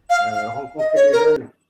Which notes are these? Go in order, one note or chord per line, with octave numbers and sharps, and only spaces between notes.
F5
F5
D#5
C#5
A#4